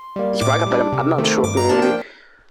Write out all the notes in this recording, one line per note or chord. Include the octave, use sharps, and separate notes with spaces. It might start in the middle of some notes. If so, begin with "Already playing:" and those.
Already playing: C6
G3 A#3
A2 D6
G3 D4
C3
D#3 A3 C4
G2 D6
A#5
F3 A#3 D4 A5
G5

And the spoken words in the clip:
ich war gerade bei einem anderen Schurken irgendwie.